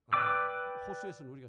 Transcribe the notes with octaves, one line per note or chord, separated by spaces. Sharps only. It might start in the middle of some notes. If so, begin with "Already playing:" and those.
B4 D5 G5 D6 E6